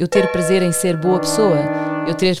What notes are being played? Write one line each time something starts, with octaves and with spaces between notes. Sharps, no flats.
B4 D#5
D#3 D4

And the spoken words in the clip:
Eu ter prazer em ser boa pessoa, eu ter certo.